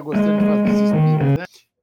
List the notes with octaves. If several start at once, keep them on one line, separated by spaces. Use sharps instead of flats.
G#3
G#3
G#3
D#3
C#3